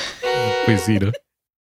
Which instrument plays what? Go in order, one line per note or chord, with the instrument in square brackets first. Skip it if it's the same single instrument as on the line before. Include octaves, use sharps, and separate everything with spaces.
[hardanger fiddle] F#4 A#4 [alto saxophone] B4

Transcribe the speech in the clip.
Pues sí, ¿no?